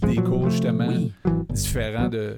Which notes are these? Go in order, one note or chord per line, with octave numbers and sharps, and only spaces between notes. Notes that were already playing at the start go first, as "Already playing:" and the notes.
D#1 A1 F3 G#3
A#2 F3 F#3
C3 F3 G#3 A3
G#1 E3 F#3
G1
A1 B2 F#3